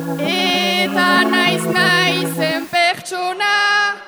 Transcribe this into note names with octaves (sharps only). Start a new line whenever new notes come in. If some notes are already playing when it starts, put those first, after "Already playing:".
Already playing: E3 C#4
G3
G3
C#4
A3 F#4
E3
E3
C#4
C#4